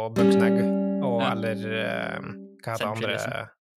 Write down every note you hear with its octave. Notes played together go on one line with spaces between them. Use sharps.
G3 C#4